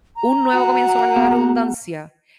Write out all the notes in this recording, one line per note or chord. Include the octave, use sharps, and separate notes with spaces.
A#5
F#4
B3 F#5